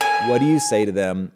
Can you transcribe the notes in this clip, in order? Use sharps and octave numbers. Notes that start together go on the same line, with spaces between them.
G#5